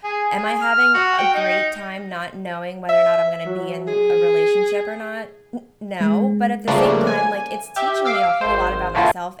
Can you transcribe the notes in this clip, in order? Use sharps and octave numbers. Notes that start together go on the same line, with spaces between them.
G#4
G#4
F6
F#4
G5
D#4
E5
F#3
G#4
G#3
C#3 F3 G3 A3 A#3 D4
G#5
G4 E5
F5 D6 E6 F6
G#1 C5
A2 D3 A3 A#3 E4 F4